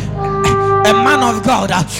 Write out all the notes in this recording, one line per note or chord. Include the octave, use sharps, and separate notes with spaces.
G4